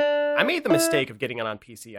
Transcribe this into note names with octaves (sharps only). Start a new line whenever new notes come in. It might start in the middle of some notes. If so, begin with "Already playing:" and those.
Already playing: D4
E4